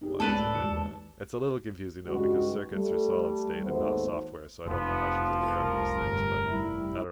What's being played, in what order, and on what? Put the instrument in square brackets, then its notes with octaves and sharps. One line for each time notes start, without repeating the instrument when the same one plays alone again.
[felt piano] D#4 G4 G#4
[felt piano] C#2 [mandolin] A4 B4 D5
[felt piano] A2
E1 D#2 C#7
[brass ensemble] G2 C#3 G3 G#3 D#4 F#4
G3 A3
G#1 D#2 A3 B3 C5
[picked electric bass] F1 [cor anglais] F3 [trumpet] B3
[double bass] C2 [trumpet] A#4
[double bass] G1
G3 E4